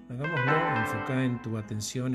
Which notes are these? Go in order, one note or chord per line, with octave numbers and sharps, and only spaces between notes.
C5
B4
D3 G3 C4 A4
C5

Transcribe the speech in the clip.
hagámoslo, enfoca en tu atención